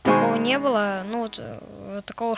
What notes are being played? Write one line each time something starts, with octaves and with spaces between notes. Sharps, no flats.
B2 D#3 G#3 C5 G#5 C#6